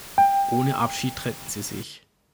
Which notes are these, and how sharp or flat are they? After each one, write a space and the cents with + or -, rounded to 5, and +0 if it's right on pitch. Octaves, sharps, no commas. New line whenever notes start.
G5 +20